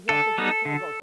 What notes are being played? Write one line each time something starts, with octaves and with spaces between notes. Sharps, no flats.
D3 A4
G3 B3 D#4
D3